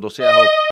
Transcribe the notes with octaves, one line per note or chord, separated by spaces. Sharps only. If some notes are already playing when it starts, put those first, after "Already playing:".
D#5